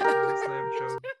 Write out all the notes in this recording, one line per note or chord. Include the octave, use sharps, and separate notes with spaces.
G4 A#4